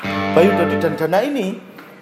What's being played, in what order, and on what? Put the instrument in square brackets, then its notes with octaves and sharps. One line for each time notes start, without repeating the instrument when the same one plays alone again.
[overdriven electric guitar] G2 [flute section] A4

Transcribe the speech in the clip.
Bayu Dodi dan Dana ini